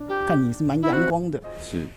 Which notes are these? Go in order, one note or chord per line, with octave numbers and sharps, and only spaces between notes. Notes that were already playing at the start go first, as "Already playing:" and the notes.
Already playing: D4
G4
E4
C4 F#4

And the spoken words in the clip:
看你是蛮阳光的，是。